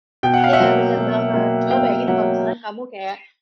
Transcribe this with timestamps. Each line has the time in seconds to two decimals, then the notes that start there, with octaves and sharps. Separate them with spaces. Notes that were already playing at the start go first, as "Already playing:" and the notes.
0.23 B2 G5
0.34 F#5
0.44 F5
0.53 E5 F#5
0.60 F#3 A#3
0.97 B2
1.34 F#3 A#3
1.70 B2 F5 G5
2.07 F#3 A#3 E5 F#5